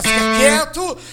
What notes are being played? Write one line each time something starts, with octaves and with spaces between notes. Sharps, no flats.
A3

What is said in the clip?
fica quieto.